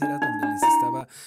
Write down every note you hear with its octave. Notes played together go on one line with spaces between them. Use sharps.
D4
D#4
D4
E4